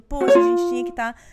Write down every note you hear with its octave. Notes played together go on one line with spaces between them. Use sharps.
F#4
C#5
F4